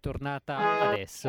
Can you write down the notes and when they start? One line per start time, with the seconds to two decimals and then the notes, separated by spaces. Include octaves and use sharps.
0.58 E3 G#3 G#4